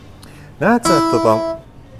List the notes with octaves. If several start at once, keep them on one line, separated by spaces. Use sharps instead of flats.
E4